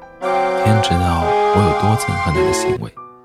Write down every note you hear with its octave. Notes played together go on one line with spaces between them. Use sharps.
F#3 C4 F5 G5 D6
G#3 G#4 C6
C6
A2 F#4 G#6 D#7